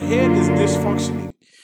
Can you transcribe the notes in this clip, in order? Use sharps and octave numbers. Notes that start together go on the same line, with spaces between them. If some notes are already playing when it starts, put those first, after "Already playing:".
Already playing: F#2 D3 F#3 A#3 D4
F4